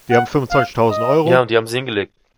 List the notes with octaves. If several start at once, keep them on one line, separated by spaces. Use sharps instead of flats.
F#5
F5
D#5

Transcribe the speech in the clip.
Die haben 25.000 Euro. du? Ja, und die haben sie hingelegt.